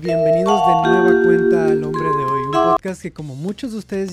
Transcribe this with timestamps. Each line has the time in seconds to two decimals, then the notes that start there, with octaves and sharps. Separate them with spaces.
0.05 A#4 E5
0.46 F5 F#5 A5 C#6
0.83 A#3 F4 G4
1.94 G#4 C6
2.53 E4 G#4 E5 F#5 C6 D6